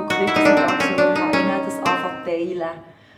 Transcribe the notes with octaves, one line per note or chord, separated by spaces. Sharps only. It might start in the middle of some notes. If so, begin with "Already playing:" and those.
Already playing: D#4
F#4
E4
D#4
D4
C4
C4
C#4
D4
D#4
C#4
C4